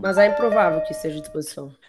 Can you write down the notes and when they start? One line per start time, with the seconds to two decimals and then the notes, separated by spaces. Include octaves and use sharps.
0.05 F6
0.17 A5
0.29 D5
0.40 D6
0.52 D#5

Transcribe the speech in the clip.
Mas é improvável que esteja à disposição